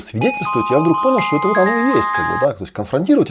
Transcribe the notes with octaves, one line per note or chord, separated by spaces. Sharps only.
G#5 D#7
C6 D#6
G#5
C6 D#6
G#5 C7
C6 D#6
G#6
G#5 A#6
C6 D#6
G#5 G#6